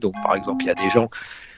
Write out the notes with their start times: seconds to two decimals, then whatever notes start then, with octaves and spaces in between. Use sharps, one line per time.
0.13 G#3 F5 G#5 C#6 G6
0.45 C4
0.76 F5 G#5 C#6 G6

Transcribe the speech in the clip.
Donc par exemple, il y a des gens